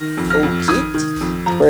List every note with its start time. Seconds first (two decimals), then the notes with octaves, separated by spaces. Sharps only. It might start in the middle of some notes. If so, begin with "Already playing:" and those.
Already playing: D#3 F6 A#6
0.17 F2
0.30 F6 A#6
0.43 F2
0.68 D#3 D#6 G#6
0.94 D#3
1.21 F2
1.46 F3 A#5